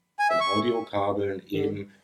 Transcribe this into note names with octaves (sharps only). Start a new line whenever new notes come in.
G#5
E5
C#6